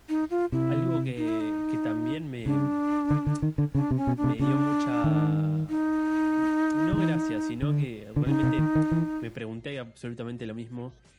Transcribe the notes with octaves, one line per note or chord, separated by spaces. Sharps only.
D#4
F4
C3 E4
D#4
E4
D#4
C#3 D4
D3
D3
D#3
D3
C#3 D4
C3
C#4
B2
D4
C3
C#3 D4
D#3
D#4
D#3
E3
D3
D3
C#3 D#4
C3
D#3
D#3
E3